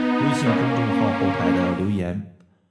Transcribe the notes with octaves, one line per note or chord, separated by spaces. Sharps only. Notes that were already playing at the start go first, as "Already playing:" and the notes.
Already playing: B3 D#4
A#3 C#4